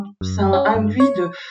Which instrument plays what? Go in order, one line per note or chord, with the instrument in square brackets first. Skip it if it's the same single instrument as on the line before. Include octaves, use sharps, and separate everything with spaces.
[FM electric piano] F#2
C#4
G2
C#5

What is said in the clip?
ça induit de,